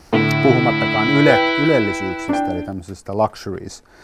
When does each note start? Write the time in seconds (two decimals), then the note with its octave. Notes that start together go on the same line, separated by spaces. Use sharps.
0.13 A2 D3 E4
1.26 B4 G5
2.29 D4 G5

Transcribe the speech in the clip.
puhumattakaan yle, ylellisyyksistä, eli tämmöisistä luxuries,